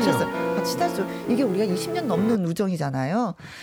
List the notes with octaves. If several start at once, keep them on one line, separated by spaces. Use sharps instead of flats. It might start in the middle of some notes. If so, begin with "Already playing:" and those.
Already playing: B2 G3 C#4 A#4
F3 A#3 C#4 E4 B4
F3 A#3 C#4 E4 A#4
C3 E3 G#3 G#4
C3 E3 G#3 A4
A#2 G3 B3